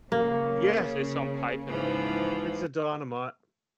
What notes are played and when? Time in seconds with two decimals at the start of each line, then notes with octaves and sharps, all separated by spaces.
0.12 C#3 A#3
1.66 G#2 E3 F3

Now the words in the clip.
Yeah, is this on pay per view? it's a dynamite.